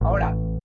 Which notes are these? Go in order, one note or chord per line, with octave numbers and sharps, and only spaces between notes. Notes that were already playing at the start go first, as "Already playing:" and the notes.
A1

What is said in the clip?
Ahora,